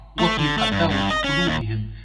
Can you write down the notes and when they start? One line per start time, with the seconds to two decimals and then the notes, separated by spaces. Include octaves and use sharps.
0.19 A3
0.39 D3
0.58 A3
0.72 G2
0.90 G2
1.11 D#5
1.24 C#4
1.47 D#2